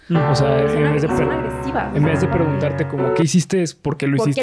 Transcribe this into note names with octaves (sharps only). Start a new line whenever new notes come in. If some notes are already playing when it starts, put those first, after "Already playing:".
D2 D3 A3 D4 G4
C#2 B2 F#3 B3 F#4
F#2 C#3 F#3
F#3 B3 F#4 A4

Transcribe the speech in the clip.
Mm. O sea, Son, en vez de, son agresivas. en vez de preguntarte como qué hiciste es por qué lo ¿Por hiciste.